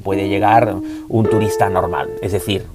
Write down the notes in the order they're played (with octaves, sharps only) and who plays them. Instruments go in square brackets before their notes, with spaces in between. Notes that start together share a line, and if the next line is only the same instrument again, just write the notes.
[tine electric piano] D#4
[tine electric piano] F4 [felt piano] A4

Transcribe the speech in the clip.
puede llegar un turista normal. Es decir,